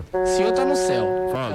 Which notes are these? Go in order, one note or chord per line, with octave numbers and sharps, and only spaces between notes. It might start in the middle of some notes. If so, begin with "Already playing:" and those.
F#3